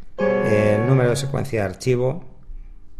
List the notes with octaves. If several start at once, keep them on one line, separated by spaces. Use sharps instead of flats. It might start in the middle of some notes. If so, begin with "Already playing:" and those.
B2 G3 G#4 C5 C#5
C#3